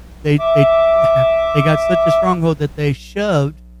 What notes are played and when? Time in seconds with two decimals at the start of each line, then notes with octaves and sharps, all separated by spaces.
0.39 E5 D6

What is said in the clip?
they they they got such a stronghold that they shoved